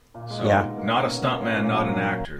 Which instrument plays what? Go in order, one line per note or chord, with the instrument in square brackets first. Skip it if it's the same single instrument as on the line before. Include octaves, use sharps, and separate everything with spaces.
[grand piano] A#2
G#3
D#4
B2
A#3
C#4
B2
A#3
C#4
A#2
F#3
A#3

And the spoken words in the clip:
So Yeah. not a stuntman, not an actor.